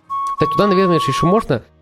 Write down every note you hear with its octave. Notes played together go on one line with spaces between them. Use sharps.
C#6
C#6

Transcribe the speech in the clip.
Кстати, туда, наверное, еще можно